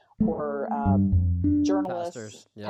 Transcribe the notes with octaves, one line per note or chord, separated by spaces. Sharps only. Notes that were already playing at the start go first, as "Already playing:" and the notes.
A3
G2
F2
D4